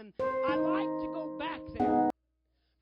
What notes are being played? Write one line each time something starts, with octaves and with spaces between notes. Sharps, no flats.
C5
D#4
B3 D#4 G#4 F#5